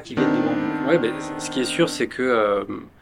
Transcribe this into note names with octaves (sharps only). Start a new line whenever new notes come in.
D#3 B3 C4 D4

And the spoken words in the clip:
qui viennent devant vous. Oui, mais ce qui est sûr, c'est que